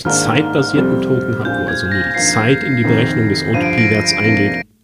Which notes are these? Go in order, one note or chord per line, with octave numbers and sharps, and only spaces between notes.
G#1 G#2 D#3 A#3 D4 F6
F2 C3 G3 C4
A#1 A#2 G3 C4 G6
G#6
A#6
G#1 G2 F3 A#3 C7
F1 F2 C3 D#3
G2 D3 F3 D#7
D7
C7
A#6 D7
F2 C3 F3 A#3 D4 A#6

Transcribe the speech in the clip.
einen zeitbasierten Token habe, wo also nur die Zeit in die Berechnung des OTP-Werts eingeht